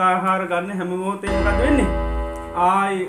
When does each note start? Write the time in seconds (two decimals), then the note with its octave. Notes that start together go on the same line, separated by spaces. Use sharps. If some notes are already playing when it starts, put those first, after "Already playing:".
1.27 A1 E2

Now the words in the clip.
ආහාර ගන්න හැමමෝතයමකද වෙන්නේ? ආයි